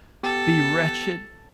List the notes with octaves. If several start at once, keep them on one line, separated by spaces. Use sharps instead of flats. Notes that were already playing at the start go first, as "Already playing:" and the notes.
B3 G4 A4 G5